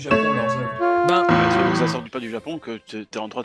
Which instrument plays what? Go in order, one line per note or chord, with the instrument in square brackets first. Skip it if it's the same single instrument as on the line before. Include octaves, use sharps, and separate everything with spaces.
[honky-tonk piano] A3 C#5 E7
[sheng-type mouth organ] F4
[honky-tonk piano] E2 A2